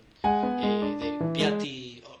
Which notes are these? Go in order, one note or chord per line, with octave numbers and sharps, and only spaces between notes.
G#3 F#5 G#5
B3
G#3
D4
D4
E3
G#3